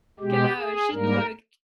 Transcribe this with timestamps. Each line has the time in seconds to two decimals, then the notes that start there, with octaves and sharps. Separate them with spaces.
0.20 B2 G#3 G4
0.56 G#4
0.93 G#2 G3 A#3 A#4